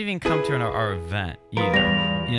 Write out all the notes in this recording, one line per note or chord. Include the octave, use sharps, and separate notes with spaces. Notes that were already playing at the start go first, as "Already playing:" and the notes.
E4 G#4 B4
F3 F4 A#4 B4 D#6
E2 G#2 G3 A#6 F7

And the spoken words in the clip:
even come to our, our event either. You